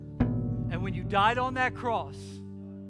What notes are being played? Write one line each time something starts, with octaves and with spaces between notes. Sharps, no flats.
G#1 A#2 B3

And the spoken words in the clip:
And when you died on that cross,